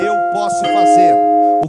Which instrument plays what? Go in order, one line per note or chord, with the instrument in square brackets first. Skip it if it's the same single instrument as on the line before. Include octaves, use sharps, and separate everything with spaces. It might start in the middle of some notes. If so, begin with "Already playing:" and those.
Already playing: [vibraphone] F4 C5 F5
D#4 G#4 C5 F5